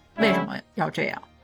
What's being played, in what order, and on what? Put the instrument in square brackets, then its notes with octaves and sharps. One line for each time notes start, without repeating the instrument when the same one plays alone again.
[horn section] D3 G3 C#4 E4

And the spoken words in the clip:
为什么要这样？